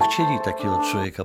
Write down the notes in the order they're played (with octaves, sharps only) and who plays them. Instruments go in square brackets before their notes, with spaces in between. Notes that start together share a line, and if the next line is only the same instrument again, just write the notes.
[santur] A3 [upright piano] A5
[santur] C5
A4
D4
D4